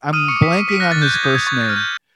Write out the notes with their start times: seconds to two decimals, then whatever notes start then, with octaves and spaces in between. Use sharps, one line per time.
0.13 D#6 F6 D#7
0.28 C#6 C#7
0.36 D6
0.42 B6
0.57 D#6
0.69 B6
0.80 F#6 A#6
0.92 A6
1.02 F#6 G6
1.14 G#6
1.24 D#6 G6
1.35 G#6
1.46 C#6 A6
1.62 A6
1.69 F6
1.76 G6